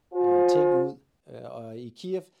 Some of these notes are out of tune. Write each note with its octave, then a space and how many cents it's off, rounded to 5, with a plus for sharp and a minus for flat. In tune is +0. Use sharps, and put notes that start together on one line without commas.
F4 +35 C5 +15 G#5 +45